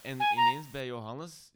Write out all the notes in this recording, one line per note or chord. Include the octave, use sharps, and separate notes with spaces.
G#5
A#5